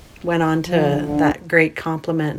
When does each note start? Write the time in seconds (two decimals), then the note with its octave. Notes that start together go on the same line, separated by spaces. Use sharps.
0.65 F3
0.84 D3
1.04 D3